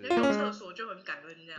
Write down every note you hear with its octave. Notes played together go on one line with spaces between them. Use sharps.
F4
A#3
C#4
G#3